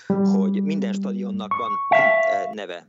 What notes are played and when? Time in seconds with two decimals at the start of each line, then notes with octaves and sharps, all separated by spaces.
0.10 G3
1.51 C#6
1.91 E5 F5